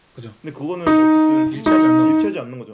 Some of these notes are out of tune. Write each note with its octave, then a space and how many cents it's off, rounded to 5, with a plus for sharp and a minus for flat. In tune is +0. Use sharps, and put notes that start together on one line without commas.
D#4 +5
D#4 +15